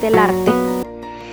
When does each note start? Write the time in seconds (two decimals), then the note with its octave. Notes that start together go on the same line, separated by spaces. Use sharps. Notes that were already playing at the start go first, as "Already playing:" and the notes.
0.14 F#3
0.47 B3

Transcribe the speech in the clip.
del arte,